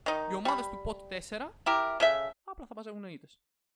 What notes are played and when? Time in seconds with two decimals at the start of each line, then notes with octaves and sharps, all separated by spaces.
0.06 D#3 D#4
0.45 G3 B5
1.66 E4 G4 A#4
2.00 C#3 A4 E5